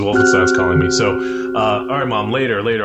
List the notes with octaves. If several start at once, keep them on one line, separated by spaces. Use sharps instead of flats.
C4 F#4 G4 F6 F#6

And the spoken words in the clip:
Wolfenstein's calling me. So, uh, all right, mom. Later, later.